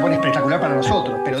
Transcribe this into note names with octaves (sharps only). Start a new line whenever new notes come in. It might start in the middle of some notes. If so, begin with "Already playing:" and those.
Already playing: C#4 D#5
C#6
C#5
B3 G4
G#5
G4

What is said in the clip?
pone espectacular para nosotros, pero